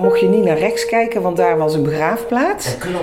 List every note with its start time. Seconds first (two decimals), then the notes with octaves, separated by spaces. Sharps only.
0.04 A#4
1.38 A#4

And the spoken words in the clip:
mocht je niet naar rechts kijken, want daar was een begraafplaats. Dat klopt.